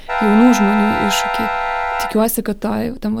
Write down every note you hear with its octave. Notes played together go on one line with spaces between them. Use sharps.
B4 E5 F5 G5 A5 A#5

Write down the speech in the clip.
jaunų žmonių iššūkiai tikiuosi, kad to, tam